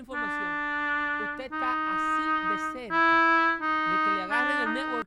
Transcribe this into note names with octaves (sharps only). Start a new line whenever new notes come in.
D4
D#4
E4
D#4
D4
D#4